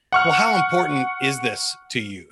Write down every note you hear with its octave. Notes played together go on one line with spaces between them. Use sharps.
F#5 C#6 F6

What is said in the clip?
well, how important is this to you?